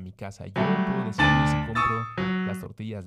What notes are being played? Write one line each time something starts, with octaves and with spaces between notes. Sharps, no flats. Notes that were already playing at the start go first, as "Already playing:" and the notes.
F#3 G3 A3
D2 D4 A6 D#7
C#6 D#6 E6 A6
F#3